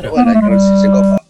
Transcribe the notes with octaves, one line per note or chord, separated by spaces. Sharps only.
B3
A#3
A3
G#3
G3